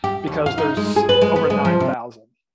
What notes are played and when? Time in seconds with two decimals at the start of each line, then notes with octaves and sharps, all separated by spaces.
0.04 G4
0.27 D#2
0.46 F5
0.58 D#4
0.77 G#3
0.96 G#4
1.09 B4
1.22 G#3
1.36 B3
1.50 G#3
1.65 F3
1.80 C3